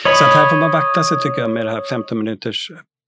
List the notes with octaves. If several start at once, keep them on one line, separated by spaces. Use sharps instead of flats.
C#5 D#5 B5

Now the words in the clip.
Så att här får man vakta sig tycker jag med det här 15 minuters